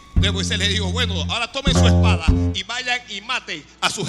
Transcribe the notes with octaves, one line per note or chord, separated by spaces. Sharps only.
F2
E2
F2
F2